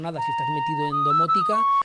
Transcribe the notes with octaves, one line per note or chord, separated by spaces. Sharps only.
A#5
D#6
E6
E6
D#6
C#6